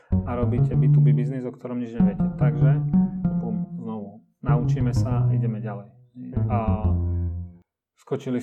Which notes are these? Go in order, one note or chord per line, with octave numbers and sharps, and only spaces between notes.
F#2
A2
C#3
D3
F#3
F3
D3
D3
F#3
F3
D3
C#3
B2
G#2
B2
A2
G#2
F#2
F2